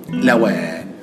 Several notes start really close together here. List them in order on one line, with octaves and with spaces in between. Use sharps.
E3 B3 G3